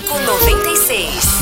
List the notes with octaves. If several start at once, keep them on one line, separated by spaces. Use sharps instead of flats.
C#5
B4
A#4
B2 G#4
B2